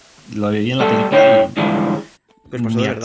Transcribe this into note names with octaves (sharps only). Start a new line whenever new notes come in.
G3 A3 A4
A2 C#5 D#5 G5
G#2 D3 E3 F3 G3 G#3